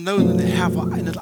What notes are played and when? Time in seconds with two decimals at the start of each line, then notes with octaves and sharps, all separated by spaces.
0.18 F#2 B2 F3 A3 B3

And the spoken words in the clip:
nøvnene har en eller